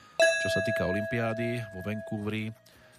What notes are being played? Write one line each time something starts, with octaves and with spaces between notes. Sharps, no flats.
E5 G#6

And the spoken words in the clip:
Čo sa týka Olympiády vo Vancouveri,